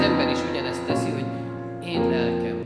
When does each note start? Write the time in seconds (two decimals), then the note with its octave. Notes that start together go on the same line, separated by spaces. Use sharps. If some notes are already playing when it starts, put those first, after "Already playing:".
Already playing: F2 C#3 F3 B3 D#4
0.89 A#2 F#3 C#4 F4
1.94 F2 F3 A#3